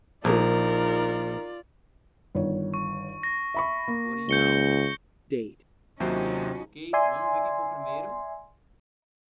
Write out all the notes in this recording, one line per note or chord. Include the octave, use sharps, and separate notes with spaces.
A#1 D#4 F4 A#4 D5
G1 D#3 C#5
C#6
A#6
E5 B5 C#6
A#3
C#2 G6 C#7 G7
D#2 C3 F#3 C#4 D#4 F4 F#4 C5
D5 E5 G#5 C6